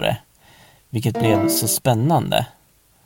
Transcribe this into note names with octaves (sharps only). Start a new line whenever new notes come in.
A#3
E4
G3